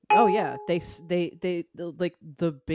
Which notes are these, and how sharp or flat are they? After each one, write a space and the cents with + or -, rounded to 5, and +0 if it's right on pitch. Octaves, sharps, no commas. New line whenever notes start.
G#4 +0 G#5 +25